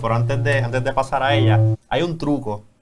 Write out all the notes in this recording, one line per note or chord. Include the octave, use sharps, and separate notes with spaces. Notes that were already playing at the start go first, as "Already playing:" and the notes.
A#2
A2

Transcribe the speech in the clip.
pero antes de, antes de pasar a ella, hay un truco